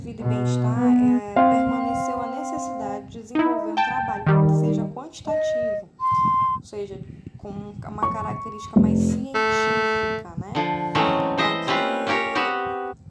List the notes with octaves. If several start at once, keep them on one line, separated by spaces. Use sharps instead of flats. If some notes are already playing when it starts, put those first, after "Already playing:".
B2
B3
C4 F5
D#4 E4
G5 A5
D#3 G3
D#5
C6
C#6
F1
A3
D3 F3
E3 F#3 G#3 A3 C4 C#4
E3 C5 D#5 E5
G3 C4 C#4 F4 B4
C#4 F4 G4 A#4 C#5
B3 C4 F#4 G4